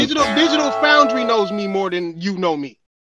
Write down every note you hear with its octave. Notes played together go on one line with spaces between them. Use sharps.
A2 C#4 E5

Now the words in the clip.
digital digital foundry knows me more than you know me.